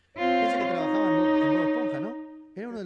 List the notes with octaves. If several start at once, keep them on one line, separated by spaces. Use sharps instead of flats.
C4 F4 C#5
D#4